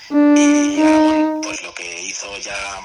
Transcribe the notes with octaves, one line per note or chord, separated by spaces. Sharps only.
D4
D#4